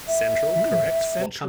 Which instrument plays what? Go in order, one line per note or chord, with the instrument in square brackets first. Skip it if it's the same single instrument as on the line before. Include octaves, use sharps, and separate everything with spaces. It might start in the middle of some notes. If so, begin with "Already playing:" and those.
[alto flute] E5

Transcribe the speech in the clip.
Central, correct. Central.